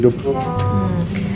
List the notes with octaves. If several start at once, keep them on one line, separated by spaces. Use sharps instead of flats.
C#3
C4
B3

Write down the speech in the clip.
hidup. Hmm.